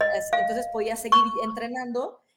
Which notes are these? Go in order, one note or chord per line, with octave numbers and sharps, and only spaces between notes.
D#5
F5
C#6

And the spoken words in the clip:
Entonces podía seguir entrenando.